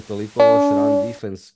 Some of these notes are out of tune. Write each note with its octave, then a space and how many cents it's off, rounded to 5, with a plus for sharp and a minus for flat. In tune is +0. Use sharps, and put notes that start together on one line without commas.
D4 -45